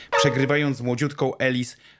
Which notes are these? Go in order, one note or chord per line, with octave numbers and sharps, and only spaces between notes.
A#4 C#5 A5 A#5 D#6